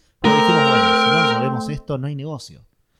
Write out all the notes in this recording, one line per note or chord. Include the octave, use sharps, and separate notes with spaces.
A3 C4 A#4